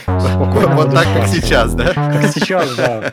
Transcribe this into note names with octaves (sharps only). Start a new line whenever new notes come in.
F#2
C#3
G2
E1
D3